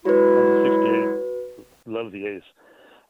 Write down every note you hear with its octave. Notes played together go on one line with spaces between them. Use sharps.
F#3 G#3 E4 F#4 B4